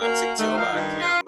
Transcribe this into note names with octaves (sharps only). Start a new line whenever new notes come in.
A#3 C#4 F#4 A#4
D#3 A3
F3 F4 A#4 D#5 F5
G2 D#3
F4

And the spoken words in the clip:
ar cik cilvēkiem